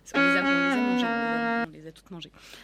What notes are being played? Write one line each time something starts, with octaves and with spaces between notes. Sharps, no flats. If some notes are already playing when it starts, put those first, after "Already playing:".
C#4
C#4
B3
A#3